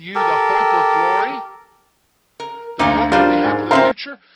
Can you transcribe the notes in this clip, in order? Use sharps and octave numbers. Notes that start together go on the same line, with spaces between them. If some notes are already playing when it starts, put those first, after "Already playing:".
G4 A4 A#4
A#4
D2 A#3 D#4 F5
G3 D4 F4 A#4 C5 D5
G#2
C4 C#4 F4 A#4 C5 E5